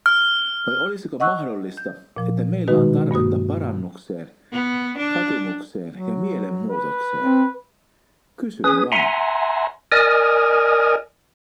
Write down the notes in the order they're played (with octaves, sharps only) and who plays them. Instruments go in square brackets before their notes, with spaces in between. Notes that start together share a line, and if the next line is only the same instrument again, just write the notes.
[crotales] F6
[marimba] D#5 F#5 C#6 E6 F#6
G6
A#2 F3
B2 D#3 G#3 D#4 F#4 B4
G2 A#3 F#4 D#6
[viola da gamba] B3
D4
[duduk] F#3
[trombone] B4
[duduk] C4
[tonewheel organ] C#4 G#4 B4 D#6
E5 F#5 G#5 A#5 C6
A#4 D5 D#5 G#5 D#6 F6